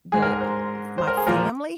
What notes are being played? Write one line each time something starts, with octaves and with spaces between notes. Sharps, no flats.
G#2 G#3 G#4
A#4
A#4
C5
C5
A#4
G#4
A#2 F3 G#3 A#4